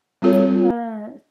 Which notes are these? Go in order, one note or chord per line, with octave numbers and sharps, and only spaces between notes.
G3 C4 F4 A4 C#5